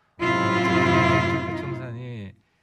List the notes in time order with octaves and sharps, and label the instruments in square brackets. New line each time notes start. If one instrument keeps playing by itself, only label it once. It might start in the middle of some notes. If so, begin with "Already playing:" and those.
[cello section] F#2 A2 C3 E4 F4